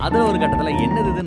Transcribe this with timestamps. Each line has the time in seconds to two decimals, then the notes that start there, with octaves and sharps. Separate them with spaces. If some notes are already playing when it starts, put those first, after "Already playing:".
0.11 D#2 D#3 F#3 A5
0.40 A5
0.71 D#2 D#3 F#3 A#5
0.91 A#5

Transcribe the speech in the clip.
அதுல ஒரு கட்டத்துல என்னது இது?